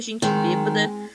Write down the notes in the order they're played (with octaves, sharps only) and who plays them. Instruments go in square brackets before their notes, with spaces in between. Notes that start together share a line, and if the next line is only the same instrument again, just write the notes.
[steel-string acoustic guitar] D#3 [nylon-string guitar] G#3 C4 C5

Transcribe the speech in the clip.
gente bêbada,